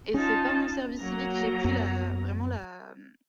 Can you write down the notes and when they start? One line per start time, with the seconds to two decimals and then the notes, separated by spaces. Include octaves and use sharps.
0.14 C#4 D#4 F4 A5
1.00 F#3 A#3 A#5
1.65 F#2 B3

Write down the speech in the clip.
Et c'est par mon service civique j'ai pris la vraiment la